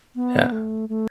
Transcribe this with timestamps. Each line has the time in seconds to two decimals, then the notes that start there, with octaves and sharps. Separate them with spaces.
0.16 B3
0.52 A3
0.89 A3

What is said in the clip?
Yeah.